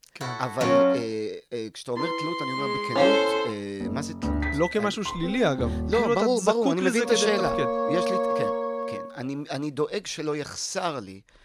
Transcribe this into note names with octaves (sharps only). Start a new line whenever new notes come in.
E4 F#4 A4
F#2 F#3 C#4 F4 F#4 A#4
E4 B4 C6
G#3
C#4 E4 A4 C5 F5
F#1
D2
B6
C6
C4
D#1
B6
A#3 C#5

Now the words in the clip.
כן. אבל אה, אה, כשאתה אומר תלות, אני אומר בכנות, אה, מה זה תלות? לא כמשהו שלילי, אגב. לא, כאילו, ברור, ברור, אני מבין את השאלה. לתפקד. יש לי, כן, כן. אני, אני דואג שלא יחסר לי.